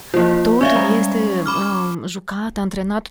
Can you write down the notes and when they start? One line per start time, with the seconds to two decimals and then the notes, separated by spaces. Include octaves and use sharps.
0.14 F3 A#3 E4
0.61 C#4 D5 E5 F5
0.75 G3 G#3
1.46 B5 D6 F6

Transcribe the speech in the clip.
totul este uh, jucat, antrenat.